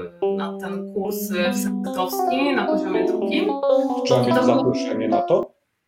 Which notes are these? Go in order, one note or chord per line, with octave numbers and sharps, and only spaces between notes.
G3
G#3
B3
C4
G4
F#4
F4
D#4
A3
G3
C#4
C#4
C4
B3
B3
E4
F4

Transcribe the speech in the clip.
na ten kurs wsetowski na poziomie drugim. Trzeba mieć było... zaproszenie na to?